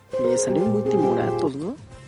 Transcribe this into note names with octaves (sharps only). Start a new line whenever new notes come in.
C5
A#4
G#4
G3 G4
A#2
C4 G#4
G4
G3 F4
G4
A#2 F4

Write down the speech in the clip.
salieron muy timoratos, ¿no?